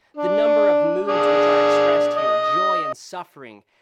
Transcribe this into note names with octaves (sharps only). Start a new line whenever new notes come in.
D4
D4 G#4
D#5